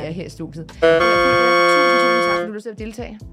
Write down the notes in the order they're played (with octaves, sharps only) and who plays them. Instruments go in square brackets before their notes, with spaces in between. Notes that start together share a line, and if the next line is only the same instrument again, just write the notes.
[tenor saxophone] E3
[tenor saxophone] F3 [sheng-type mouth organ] C#6